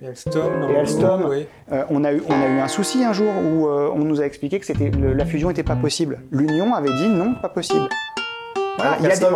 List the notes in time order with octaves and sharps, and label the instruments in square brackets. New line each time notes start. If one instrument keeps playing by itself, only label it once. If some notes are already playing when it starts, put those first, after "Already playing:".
[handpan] D#3 E3 C5
E4 F#4 G#4 C5 C#5
C#4
A4
A3
A#2 D#3 F#3 A3 F4 A#4
[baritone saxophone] D#2 [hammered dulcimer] D#3 [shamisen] G#4
[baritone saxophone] F4
[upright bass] G#2
D#1
E3
C#3
B2
[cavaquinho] A5
E5
G4
A5
A#4
G4
A#4